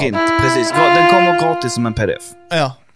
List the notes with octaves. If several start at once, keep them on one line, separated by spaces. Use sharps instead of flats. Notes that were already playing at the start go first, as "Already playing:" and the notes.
E4
F4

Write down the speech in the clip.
print, precis. Den kommer gratis som en pdf. Ja.